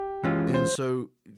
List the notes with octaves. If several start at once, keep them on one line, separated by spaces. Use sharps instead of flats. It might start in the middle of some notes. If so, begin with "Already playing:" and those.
Already playing: G4
E3 G#3 C#4 F4
C5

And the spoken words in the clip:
And so